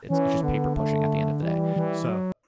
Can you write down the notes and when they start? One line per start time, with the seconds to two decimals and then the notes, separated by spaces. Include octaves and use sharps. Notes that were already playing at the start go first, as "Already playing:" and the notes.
0.10 E3 C#4
0.43 D3 B3
0.76 A3
1.43 E3 G3
1.76 E3
2.09 F#3